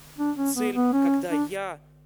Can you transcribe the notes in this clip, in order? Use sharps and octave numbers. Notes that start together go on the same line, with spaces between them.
D4
C#4
B3
B3
C#4
D4